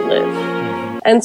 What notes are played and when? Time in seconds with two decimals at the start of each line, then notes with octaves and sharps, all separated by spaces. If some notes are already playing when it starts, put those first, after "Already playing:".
Already playing: F3 A#3 C#4 G#4
0.37 A#4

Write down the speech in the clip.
live? Mm-hmm. And